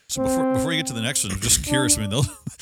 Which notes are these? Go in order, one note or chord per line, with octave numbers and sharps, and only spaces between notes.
C4
D4